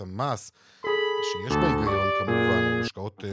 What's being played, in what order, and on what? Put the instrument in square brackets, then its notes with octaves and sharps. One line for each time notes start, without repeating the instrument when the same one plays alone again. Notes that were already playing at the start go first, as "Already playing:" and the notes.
[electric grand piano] G#4 A4 [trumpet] B5
[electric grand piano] D2 [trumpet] A4
[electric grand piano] G4 C#6 [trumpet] D5
[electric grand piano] A#2 [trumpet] G#4